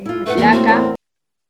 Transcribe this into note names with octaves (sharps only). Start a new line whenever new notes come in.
E4 F4
A3 F4 B4 F#5
E2 A#3 A#4
A2 C4 F#4
E2 C4 A#4 C#5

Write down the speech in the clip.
placa,